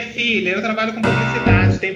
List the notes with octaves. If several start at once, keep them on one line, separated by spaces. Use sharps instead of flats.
C2
G#1 G2 A#3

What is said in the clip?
filha, eu trabalho com publicidade, tem